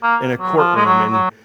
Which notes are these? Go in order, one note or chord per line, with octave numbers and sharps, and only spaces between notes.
A#3
F#3
F3
G#3
F#3
F#3